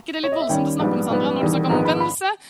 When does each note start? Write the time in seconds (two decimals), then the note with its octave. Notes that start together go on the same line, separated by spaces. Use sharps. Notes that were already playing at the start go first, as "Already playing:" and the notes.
0.24 C#5
0.32 D#5
0.41 E5
0.49 D#2 D#3 G3 C#4 G5
0.79 A#1 G#2 G3 B3
1.09 A#1 G#2 G3 B3
1.40 E1 E2 D#3 G3
1.70 A#1 G#2 D#3 G#3 B3 A#5
1.85 B5
2.00 B5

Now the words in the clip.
ikke det litt voldsomt å snakke om, Sandra? Når du snakker om omvendelse,